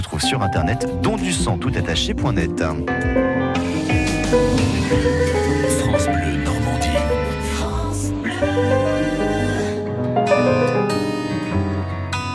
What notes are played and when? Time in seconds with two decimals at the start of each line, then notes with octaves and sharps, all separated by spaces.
0.23 C2 G5
0.42 C3 G5
0.62 C2 F5
0.81 C2 B4
1.00 C2
1.21 C2
1.40 F3
1.59 G1
1.79 C4
1.98 G1
2.17 G2
2.37 F3
2.56 F2
2.76 F1
2.96 F2
3.15 F1 C5
3.34 F1
3.54 F2
3.73 D#3
3.93 D#3
4.12 D#3
4.31 D#2 B4
4.52 F1
4.71 G3
4.90 D3 B4
5.05 B4
5.10 D3
5.19 B4
5.30 C4 G#4
5.48 D3 G#4
5.63 C5
5.69 F2
5.79 C5
5.87 F2
5.93 D5
6.07 D3 F5
6.26 D3
6.47 C4
6.66 C4 F5
6.81 F5
6.86 D#2
6.95 D5
7.06 C4 B4
7.25 G#3
7.44 G#3
7.64 G#3
7.83 G2
8.03 G2
8.22 G2
8.41 G2 D5
8.56 B4
8.61 G1
8.71 C5
8.81 G2 D#5
8.99 D#3
9.20 G#3
9.38 G1
9.59 G#3
9.77 G#3
9.98 B2
10.16 G#3 F5
10.31 D5
10.37 B1
10.46 C5
10.55 B1
10.61 B4
10.75 G3 G#4
10.95 G2
11.14 G2
11.34 D#3
11.53 G3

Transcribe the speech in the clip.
trouvent sur internet don du sang tout attaché.net. France Bleu Normandie. France Bleu.